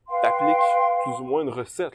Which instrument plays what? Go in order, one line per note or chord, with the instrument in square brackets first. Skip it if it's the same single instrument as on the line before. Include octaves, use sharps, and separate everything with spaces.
[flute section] B4 F5 G5 C6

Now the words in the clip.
t'appliques plus ou moins une recette.